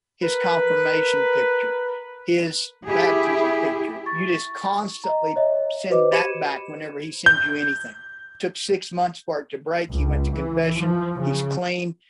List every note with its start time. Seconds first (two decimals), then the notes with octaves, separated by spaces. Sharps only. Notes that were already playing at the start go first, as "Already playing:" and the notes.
0.23 A#4 B4
2.85 E4 G4 G#4
4.06 C#6 A6
5.04 D#5 A#5
5.36 C#5 D#5 E5
5.90 F#4 B4 C5 D#5 D6
6.12 G4 B5 G#6 C#7 D#7 E7
7.26 G6
9.89 C#2
10.34 E3
10.78 F3
11.20 C#3